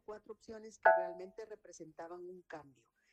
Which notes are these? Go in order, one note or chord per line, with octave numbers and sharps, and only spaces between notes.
E5 F#5 A5 F#6 G#6